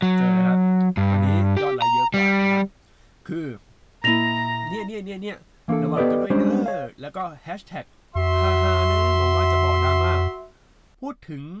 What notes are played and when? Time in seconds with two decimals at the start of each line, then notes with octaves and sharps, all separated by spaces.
0.02 F#3
0.97 G2
1.57 G4
1.82 A#5
2.14 G3
4.04 A#2 A#3 E4 D#5 E5 A#5 A#6 F7
5.68 E3 A#3 C4 D4 A4
5.96 B3 G4 A4 B4 D5 D#5
6.30 G3 G#3 C#4 D4 C5
6.66 C#5 F5
8.15 F2 F#4 E5 C6